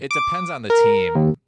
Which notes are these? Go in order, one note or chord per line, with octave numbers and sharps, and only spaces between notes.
D6
A#4
D#2